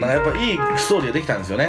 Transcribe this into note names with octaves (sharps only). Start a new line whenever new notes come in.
A#4
G#4